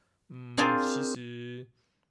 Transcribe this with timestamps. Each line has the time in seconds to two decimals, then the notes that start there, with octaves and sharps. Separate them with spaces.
0.57 C4 D4 F4 G#4 A#4 C5